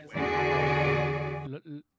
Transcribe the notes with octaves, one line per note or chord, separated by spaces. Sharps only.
E2 D3 F#4 G#4 D5